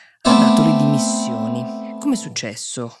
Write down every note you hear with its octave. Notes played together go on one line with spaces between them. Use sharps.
A3 B3 C4 C5 D5 E5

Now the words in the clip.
ha dato le dimissioni. Come è successo?